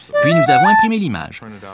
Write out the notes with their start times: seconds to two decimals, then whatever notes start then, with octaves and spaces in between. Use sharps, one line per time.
0.13 D5
0.31 E5
0.47 F#5
0.65 A5